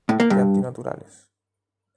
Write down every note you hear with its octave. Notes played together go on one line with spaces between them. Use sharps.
A2
A#3
G2